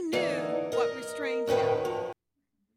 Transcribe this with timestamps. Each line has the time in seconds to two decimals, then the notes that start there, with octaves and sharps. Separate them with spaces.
0.13 D3 E3 D#4
0.72 A#4 D#5
1.47 D2 A2 D#3 B4 G5
1.85 F3